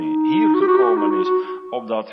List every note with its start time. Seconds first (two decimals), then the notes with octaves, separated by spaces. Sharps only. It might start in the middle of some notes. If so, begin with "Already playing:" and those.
Already playing: D#4
0.54 F#4
0.61 G4
0.68 F#4
0.77 G4
0.82 F#4
0.97 D#4
1.10 F#4
1.25 F#4